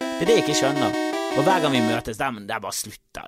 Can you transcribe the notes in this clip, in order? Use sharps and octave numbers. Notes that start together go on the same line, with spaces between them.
C4 E4
D#4 F#4
D#4 F#4
D#4 F#4
D#4 F#4
E4 G4
D#4 F#4
C4 E4
D#4 F#4